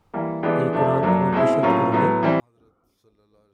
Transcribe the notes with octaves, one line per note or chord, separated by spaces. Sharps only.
E3 G3 A#3
E3 G#3 B3 D4 G4
F2 C3 F3 A3 D4
F#2 D3 F#3 A#3 D4
B2 G#3 C4 E4
A2 F#3 A#3 C#4 F4
A2 F#3 B3
E3 G3 C4